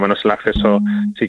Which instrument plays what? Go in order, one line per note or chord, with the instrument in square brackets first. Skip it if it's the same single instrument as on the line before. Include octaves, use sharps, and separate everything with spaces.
[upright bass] G#3